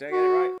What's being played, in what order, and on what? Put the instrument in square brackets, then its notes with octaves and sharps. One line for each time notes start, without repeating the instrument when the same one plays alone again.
[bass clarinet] F#4